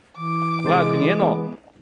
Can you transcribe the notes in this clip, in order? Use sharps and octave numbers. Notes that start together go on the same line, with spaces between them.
E3 D6
C3 G#3 C5 A6
G#3 B3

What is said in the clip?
我が国への